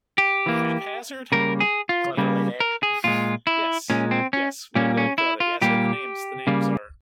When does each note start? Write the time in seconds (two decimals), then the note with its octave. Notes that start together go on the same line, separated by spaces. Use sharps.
0.18 G4
0.46 E3 A#3
1.32 C#3 G3 A#3 A#4
1.60 G#4
1.89 F4
2.17 C#3 G3 A#3
2.60 A#4
2.83 G#4
3.04 A#2 G#3 F4
3.47 E4
3.90 A#2 G#3 C#4
4.11 C4
4.33 C#4
4.75 A#2 G3 A#3 C#4
4.97 C#4
5.18 E4
5.40 F4
5.62 A#2 G3 A#3 G4
6.47 C#3 G3 A#3